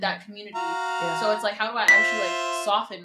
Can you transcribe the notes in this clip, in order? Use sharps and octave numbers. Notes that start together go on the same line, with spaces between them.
F#4 F5 A#5
F4 C5 E5 B6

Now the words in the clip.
that community. Yeah. So it's like how do I actually like soften